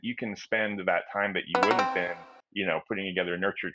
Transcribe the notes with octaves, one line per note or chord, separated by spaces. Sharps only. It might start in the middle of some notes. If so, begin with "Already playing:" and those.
B3
E4
F#3
C4